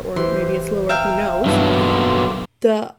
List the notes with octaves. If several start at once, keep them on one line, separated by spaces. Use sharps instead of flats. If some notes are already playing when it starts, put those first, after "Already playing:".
E3 G4 C5 C6
E5 F5 G5 A#5
G2 E3 F#3 A#3 B3 A5
A4 C6 D6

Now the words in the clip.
or maybe it's lower. Who knows? The